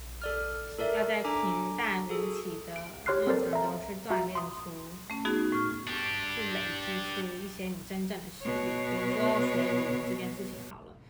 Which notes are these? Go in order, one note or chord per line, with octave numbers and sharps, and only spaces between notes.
A4 D5 F6
A4 A#4 D5 E5
D4 A4 G#5 A#5 D6 B6
F#4 G#4 A4
D7
G4 C#5 C6 F6 F#6 C7
C4 A4 A#4 C5 D5
E5 A#5
F#4 E5 A#5
C6 D#6
A3 C#4
B3 D#4 F#4 G#4
A2 C#6 F6
D4 G4
B2 C#5